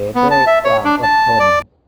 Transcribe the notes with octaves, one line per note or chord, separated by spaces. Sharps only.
B3
A5
E5
C#5
D4
A5
D5